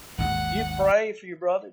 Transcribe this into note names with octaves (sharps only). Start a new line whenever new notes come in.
G#1 D#2 F#5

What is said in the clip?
Do you pray for your brother?